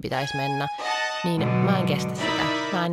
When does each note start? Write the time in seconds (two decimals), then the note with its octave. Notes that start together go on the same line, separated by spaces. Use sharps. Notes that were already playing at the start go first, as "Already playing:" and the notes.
0.11 G#5
0.80 D#5 F#5 A5
1.37 G#2 B2 D3 F#3
2.17 D#4 E4 A#4 D5 E5 B5